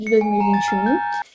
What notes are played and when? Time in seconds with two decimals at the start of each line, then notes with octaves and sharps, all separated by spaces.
0.07 C#7
0.21 G#5
0.40 A#5
0.54 A6
0.68 F6
0.86 G6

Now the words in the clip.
de 2021.